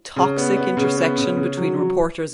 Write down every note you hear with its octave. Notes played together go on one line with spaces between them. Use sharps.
C#3
B3
B3
C#3
B3
C#3
C#3
F#3
F#3